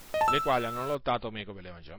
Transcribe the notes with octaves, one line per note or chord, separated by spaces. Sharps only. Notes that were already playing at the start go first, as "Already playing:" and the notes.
D#5
A5
E6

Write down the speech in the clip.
Le quali hanno lottato meco per l'Evangelo.